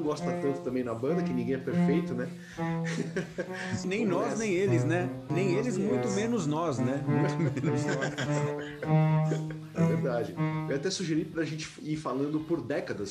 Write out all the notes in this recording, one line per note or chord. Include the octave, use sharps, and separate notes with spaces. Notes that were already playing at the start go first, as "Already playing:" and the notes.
F3
F3
F3
E3
F#3
C#3
B2
C3
C#3
B2
C3
D3
D3
D3
D#3
E3
D#3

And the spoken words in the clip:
gosta tanto também na banda, que ninguém é perfeito, né? nem nós, nem eles, né? Nem, nem eles, nem muito eles. menos nós, né? Muito menos nós. é verdade. Eu até sugeri pra gente ir falando por décadas.